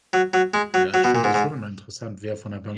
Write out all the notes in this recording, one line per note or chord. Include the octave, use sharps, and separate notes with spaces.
F#3
F#3
G#3
F#3
F#3
B2
A#2
G#2
G#2